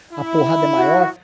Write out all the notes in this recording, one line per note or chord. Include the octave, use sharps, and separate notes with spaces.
E4
F#4